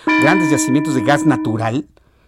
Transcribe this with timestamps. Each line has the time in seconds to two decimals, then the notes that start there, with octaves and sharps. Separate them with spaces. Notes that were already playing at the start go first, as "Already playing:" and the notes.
0.07 D#4 B5 A6 D7